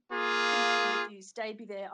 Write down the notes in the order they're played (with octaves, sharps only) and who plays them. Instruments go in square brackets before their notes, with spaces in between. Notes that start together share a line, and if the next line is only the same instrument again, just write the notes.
[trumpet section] A#3 F4 G#4